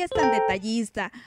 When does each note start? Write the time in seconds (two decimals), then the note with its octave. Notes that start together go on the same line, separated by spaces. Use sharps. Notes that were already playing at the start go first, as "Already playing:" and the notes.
0.12 C5
0.15 A4
0.19 A#5
0.23 G5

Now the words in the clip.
es tan detallista?